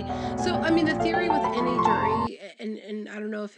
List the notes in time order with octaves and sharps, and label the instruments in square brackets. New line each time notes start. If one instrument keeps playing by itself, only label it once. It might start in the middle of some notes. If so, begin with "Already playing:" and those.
Already playing: [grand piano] E1 [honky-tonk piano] G5
[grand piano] B1 [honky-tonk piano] F#5
[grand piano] A2 [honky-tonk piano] F#5
[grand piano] A2 [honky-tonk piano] G#5
[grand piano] A#1 [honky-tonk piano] G5
[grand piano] F3
A#1
[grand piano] A3 [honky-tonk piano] F5
[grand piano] F#3 [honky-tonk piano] G5
[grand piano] A3 [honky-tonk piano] A5
[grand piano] A3 [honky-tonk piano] B5
[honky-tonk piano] C#6
[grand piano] F3
[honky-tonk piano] C#6
[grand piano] A2 [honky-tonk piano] C6
[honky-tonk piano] A5
[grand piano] F1 [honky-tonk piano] A#5